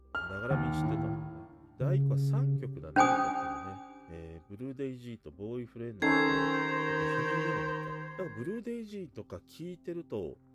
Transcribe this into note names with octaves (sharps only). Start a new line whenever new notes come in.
F6
D#2
A2
C#3
C#4 C5 G5 G#5 D#6
D#3 C#4 D#4 A4 C5 G#6 C7